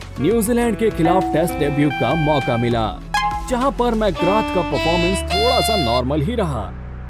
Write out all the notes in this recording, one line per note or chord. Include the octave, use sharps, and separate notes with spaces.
A#3
E3
E4 F#5
C4
G5
G#5 C6
D4
E4
F5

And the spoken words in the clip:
न्यूजीलैंड के खिलाफ टेस्ट डेब्यू का मौका मिला, जहाँ पर मैग्राथ का परफॉर्मेंस थोड़ा सा नॉर्मल ही रहा।